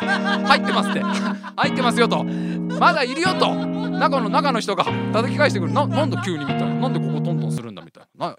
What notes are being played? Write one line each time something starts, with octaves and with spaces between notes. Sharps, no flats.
G3 A#3 D#4
F3 A#3 D#4 G#4 C#5
F3 C4 D#4 G#4 D#5
A#2 G3 C4 G4 A#4
D#3 A#3 F4 A#4 F5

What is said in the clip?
入ってますって。入ってますよと。まだいるよと。中の中の人が叩き返してくる。ななんだ急にみたいな。なんでここトントンするんだみたいな。